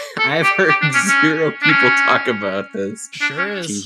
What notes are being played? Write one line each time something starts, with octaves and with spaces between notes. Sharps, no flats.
A4
G4
G4
D4
C#4
C#4
D4
C#4
D4
C#4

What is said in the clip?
I've heard zero people talk about this. sure is.